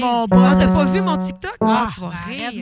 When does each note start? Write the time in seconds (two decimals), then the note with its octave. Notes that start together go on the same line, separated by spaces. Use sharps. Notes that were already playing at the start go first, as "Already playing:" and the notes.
0.31 F#3
1.61 A3